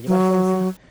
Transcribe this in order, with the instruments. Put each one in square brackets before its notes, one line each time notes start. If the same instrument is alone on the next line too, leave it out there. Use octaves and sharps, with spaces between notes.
[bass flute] F#3